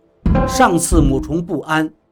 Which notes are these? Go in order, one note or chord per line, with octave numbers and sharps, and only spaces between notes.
B3
C4
D#4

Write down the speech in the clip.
上次母虫不安，